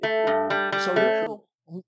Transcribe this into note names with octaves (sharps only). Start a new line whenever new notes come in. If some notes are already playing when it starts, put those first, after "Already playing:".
A3
G2
G3
G3
A3